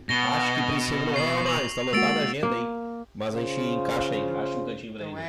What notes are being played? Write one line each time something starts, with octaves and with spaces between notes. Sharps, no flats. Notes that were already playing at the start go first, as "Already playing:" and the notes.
B2 A#6 G7
C#6 C7 F#7
F7 F#7
G#3 A#3 F#4 E6 A6 D7
A#3
C#3 F4 C5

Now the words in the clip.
Acho que ano não rola mais, tá lotada a agenda aí. Mas a gente encaixa aí, acha um cantinho pra Então ele.